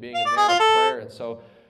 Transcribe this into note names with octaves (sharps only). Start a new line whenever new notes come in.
F5
D5
G#4
F4
A4